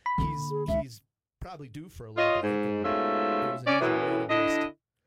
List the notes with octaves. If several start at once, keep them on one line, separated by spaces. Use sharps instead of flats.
B5
D3 A#3
G#4
C#2 E5
F4 C#5 D#5
G#2
G#2 B2 A3 C#4 F4 E5
C#4 D5
F#2 A2 E3
D3 D4 E4 D#5